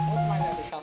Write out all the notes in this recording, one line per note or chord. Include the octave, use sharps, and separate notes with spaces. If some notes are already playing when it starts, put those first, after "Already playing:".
Already playing: D#3 G#5
F5
G#5